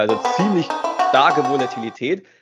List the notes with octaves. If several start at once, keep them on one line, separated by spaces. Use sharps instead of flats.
C4
B3
C#4
D#4
E4
F#4
G4
F#4
F#4
G4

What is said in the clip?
Also ziemlich starke Volatilität.